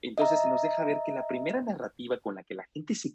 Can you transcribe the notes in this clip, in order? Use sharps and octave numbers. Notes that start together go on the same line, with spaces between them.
D#5 E5 A#5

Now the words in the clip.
Entonces se nos deja ver que la primera narrativa con la que la gente se